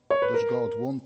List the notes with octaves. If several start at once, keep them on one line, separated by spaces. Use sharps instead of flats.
C#5
B4
A#4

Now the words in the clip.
does God want